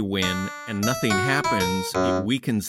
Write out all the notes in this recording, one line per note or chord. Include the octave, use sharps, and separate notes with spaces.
D4
E5
F#4
E4
A#4
F#2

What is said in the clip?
win and nothing happens, it weakens